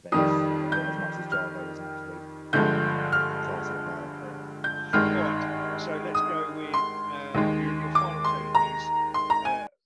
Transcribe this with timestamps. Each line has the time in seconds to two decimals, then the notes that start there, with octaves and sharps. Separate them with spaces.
0.12 F2 D#3 G3 D#6
0.72 G6
1.32 F6
2.53 G1 G2 D3 F3 G#3 G6
3.12 F6
4.64 G6
4.93 G#1 G2 D#3 G#3 F6
6.15 D#6
6.74 C6
7.35 D#2 D#3 G#3
7.95 D6
8.25 C6
8.55 A#5
9.14 C6
9.30 A#5
9.45 G#5